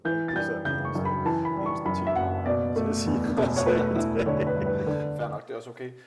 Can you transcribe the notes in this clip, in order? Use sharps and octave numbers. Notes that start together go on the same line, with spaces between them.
E3 G6
A6
G3 G6
C#3 G6
C#6
F#2
B5
E3 A5
B5
G3
C#6
F#2 B5
E5
F#1 F#5
B2 D5
A3
E2
E1
C#5
A3 B4
E4
D3 C#5
B4
G2
B4
D3